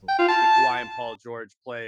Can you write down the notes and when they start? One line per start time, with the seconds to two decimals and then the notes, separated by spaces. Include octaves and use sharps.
0.09 G5
0.19 F4
0.29 A5